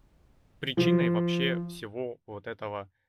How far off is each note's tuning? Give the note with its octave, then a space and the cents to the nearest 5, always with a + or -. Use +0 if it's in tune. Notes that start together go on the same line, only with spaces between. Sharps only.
F3 -20